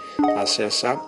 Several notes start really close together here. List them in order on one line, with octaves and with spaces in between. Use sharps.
D4 F#5 D#5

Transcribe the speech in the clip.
acessar.